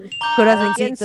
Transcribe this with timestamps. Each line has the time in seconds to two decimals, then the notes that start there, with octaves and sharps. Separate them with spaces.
0.12 F7
0.21 A#5 D6 G6 G7
0.59 A#5 D6 G6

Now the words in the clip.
Cada quien Corazoncito.